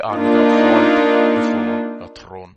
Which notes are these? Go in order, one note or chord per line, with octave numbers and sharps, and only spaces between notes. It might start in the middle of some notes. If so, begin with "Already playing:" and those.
A#3 D4 D#4 F4